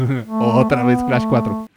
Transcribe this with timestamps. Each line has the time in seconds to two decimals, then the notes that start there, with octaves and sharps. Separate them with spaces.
0.24 A3
0.69 B3
1.14 A3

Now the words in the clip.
otra vez Crash 4,